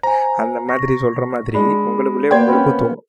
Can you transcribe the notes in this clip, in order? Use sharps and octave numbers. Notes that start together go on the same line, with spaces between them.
C5 G#5 A#5
C#6 A#6
G#3 D4 B5
A#3 B3 D5 G5 C6 G#6
C4 C#4 B5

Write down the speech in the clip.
அந்த மாதிரி சொல்கிற மாதிரி உங்களுக்குள்ளே உங்களுக்கும் தோணும்.